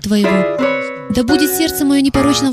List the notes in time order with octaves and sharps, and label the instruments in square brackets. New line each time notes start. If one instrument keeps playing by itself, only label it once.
[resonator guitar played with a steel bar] E4 F4 G#4 D5 E5
C4 B4 C#5
C#4 F#4
A#2 G#4 G#5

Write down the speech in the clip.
Твоего. Да будет сердце мое непорочно